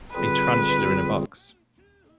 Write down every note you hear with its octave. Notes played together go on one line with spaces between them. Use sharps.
D3 G3 C4 F4 G#4 B4